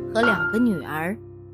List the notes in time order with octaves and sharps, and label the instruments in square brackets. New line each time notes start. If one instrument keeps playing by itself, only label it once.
[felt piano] F6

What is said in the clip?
和两个女儿，